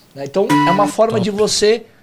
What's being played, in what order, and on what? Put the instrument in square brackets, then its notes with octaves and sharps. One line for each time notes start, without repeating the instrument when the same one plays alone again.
[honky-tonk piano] D3 [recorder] B5